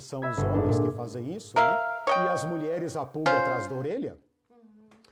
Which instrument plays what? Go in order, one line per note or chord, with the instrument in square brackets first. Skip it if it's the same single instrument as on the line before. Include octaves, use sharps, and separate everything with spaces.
[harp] E5 B5 G#6
G1
G#2 D4
A#2
[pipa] A#4 E5 F5
C#5 D#5 G5
C#4 F4 C5